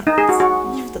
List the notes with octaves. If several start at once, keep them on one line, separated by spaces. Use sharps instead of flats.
D#4
G#4
F#4
F#4